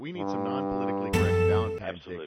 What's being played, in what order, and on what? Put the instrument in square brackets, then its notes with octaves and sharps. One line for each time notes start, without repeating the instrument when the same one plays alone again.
[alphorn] G2
[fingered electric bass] F#2 F3 B3 [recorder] A4